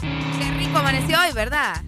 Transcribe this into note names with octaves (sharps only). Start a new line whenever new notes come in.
D#3 C#4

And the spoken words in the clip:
Qué rico amaneció hoy, ¿verdad?